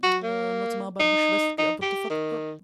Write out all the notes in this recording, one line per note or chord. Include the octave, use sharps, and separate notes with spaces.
F#4
A#3
D#4
D#4
G4
D#3